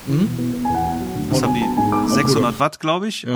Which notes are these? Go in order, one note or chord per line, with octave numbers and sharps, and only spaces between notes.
E3
B2
B3
B3
G#5
E2 F#5
B3
F#3
D2
D3
F#3 G#5
B3 A5
G#2 G#5
B3 D6
A3
C#3
C#3